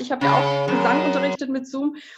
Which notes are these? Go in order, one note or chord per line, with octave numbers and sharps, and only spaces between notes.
C#3
F#2